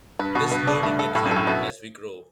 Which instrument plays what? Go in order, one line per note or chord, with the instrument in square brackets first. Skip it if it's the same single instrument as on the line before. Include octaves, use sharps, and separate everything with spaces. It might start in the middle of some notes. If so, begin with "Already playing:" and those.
[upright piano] G2 [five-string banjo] B4
[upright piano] B2 [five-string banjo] F#4
[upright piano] G2 [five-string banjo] B4
[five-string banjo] D4
[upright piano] G2 [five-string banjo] A3
[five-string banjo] A4
[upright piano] A2 [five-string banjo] A4
[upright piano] F#2
[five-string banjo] A4
[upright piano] A2
[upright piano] B2 [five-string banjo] E4